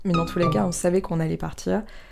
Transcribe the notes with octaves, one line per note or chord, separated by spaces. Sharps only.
C2 D#6
C3 D#3 D6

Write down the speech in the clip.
Mais dans tous les cas, on savait qu'on allait partir.